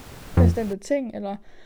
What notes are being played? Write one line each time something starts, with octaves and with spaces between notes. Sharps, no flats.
F2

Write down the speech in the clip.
bestemte ting, eller